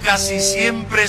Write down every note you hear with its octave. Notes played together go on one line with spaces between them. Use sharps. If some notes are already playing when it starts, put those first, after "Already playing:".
G3